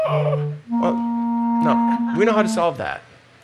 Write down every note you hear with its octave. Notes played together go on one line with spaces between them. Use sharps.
D3
A#3
A#3
A3